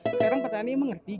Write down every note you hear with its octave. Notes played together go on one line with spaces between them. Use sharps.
E5
B4
E5